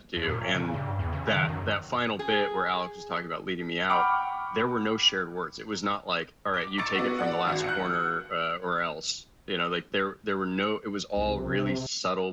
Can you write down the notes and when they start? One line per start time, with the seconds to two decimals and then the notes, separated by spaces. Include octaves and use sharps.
0.17 F2
0.29 A#2
0.55 C#3
0.74 G2
0.99 E2
1.13 C#3
1.35 D#3
1.49 F#2
2.19 G#4
3.89 F#5 G5 B5 C#6 D6 F6
6.54 D6
6.78 C#6 D6 E6 A6 C#7 D7
6.95 B3 F#4
7.19 D5 F#5
7.47 G#1 F#4
7.64 F#6 G6 C#7
11.16 C2
11.38 C3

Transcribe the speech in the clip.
to do. And that that final bit where Alex was talking about leading me out, there were no shared words. It was not like, all right, you take it from the last corner uh, or else you know like there there were no it was all really subtle